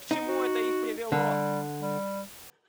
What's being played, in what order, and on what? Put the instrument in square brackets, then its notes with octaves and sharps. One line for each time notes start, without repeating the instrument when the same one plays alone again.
[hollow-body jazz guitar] D#4
[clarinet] F#4
[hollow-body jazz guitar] D3 [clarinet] G3
[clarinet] G3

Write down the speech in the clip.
к чему это их привело.